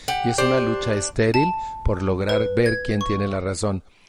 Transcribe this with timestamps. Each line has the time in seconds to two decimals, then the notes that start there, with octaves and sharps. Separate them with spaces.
0.08 G4 F#5
0.38 D4 G4 C5
1.34 A5
2.29 B4
2.66 G#6
3.01 C#6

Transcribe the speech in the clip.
Y es una lucha estéril por lograr ver quién tiene la razón.